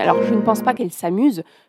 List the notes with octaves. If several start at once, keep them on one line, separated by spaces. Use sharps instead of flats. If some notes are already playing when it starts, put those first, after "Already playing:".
C5
A#2 G#3 A#4